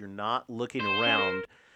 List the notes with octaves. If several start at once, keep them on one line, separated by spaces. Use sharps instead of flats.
C5
C#4
A#4